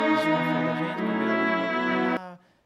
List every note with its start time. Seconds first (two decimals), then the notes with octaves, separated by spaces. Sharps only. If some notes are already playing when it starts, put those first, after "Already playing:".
Already playing: A3 C#4 D#4
0.27 E3 B3
0.98 F#3 A3 C#4 E4
1.69 F#3 B3